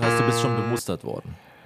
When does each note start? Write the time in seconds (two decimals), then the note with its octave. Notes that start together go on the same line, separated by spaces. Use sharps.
0.02 A#2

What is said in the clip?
heißt, du bist schon bemustert worden.